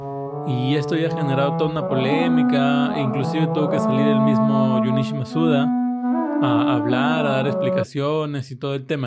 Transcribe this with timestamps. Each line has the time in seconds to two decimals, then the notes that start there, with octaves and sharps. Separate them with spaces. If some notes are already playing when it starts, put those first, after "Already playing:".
Already playing: C#3
0.28 D3
1.05 E3
1.81 F#3
1.89 G#3
1.93 A3
2.07 C#4
2.20 B3
2.87 G#3
2.96 A3
3.08 D3
3.20 E3
3.34 E3
3.46 E3
3.59 F#3
3.72 A3
5.24 B3
6.01 B3
6.14 E4
6.27 D4
6.38 D4
6.76 D4
6.89 B3
7.02 B3
7.15 A3
7.28 G#3
7.41 F#3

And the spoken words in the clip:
Y esto ya ha generado toda una polémica. Inclusive tuvo que salir el mismo Junichi Masuda a hablar, a dar explicaciones y todo el tema.